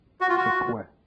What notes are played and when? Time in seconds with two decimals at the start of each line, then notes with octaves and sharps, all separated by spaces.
0.21 F#4
0.29 F4
0.37 F#4